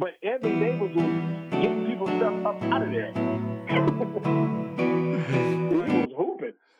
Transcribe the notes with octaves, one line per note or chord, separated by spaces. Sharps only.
E3 G3 B3
E3 G3 B3
F#3 A3 D4 F#4
F#3 A3 D4 F#4
A2 F#3 B3 E4
A2 F#3 B3 E4
D3 F#3 A3 E4 B4
D3 F#3 A3 E4 B4
E3 B3 F#4 B4 D5
E3 B3 F#4 B4 D5
A2 G3 B3 D4